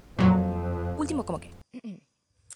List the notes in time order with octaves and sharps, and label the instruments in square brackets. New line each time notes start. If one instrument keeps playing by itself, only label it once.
[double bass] F2 [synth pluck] A#2 F#3